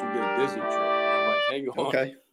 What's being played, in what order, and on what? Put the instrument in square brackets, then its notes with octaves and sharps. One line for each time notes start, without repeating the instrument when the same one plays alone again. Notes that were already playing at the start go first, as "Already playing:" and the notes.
Already playing: [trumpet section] G3 D4 G4
A#4
A3 E4 G4 D5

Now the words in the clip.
You get a Disney trip, and I'm like, hang on, okay.